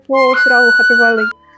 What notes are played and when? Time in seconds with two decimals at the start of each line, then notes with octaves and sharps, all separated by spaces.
0.13 C6
0.34 F#6
1.16 F6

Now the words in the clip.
по сериалу Happy Valley,